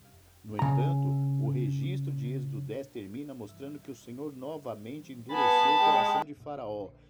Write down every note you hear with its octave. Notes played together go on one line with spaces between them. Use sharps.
C#3 A#5
B3 G#5 A5 B5
G#3 G5